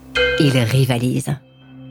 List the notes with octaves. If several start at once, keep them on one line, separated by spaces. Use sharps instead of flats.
B4 F6 G6 C7 D#7 G7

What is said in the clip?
Il rivalise.